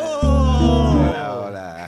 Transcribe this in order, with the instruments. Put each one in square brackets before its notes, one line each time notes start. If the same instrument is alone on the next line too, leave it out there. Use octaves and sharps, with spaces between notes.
[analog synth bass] D2 [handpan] C4
[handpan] A#3 B3 E4
D#3 A#3 D4